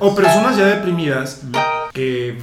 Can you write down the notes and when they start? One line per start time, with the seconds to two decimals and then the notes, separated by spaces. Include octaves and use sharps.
0.24 E5 G#5 A5
1.54 A#4 D#5 G5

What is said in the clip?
O personas ya deprimidas que